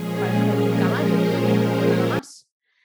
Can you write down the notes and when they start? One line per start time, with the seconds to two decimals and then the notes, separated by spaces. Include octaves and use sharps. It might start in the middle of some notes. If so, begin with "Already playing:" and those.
Already playing: A#2 F3 G#3 C#4 G#4
0.44 A#4
0.99 G#4 C5